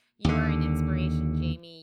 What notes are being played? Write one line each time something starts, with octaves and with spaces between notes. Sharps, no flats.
D#2 D3